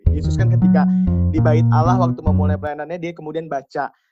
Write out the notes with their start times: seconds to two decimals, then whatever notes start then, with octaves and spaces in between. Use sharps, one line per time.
0.06 E2
0.24 D#3
0.39 A#2
0.62 F#3
1.07 F2
1.38 A#2
1.85 B2
2.27 F#2